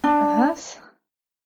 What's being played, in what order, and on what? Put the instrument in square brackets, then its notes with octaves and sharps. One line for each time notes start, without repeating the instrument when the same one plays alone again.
[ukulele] D4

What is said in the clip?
Was?